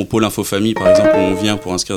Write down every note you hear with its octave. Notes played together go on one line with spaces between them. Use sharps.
A#4
D#5
D4
D#4
A4